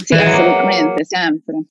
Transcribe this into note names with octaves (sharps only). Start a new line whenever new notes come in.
E3
G#3
F#3
A#3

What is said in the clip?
Sì, assolutamente, sempre.